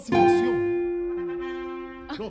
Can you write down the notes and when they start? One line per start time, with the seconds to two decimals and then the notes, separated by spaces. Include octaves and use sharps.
0.12 F4 G5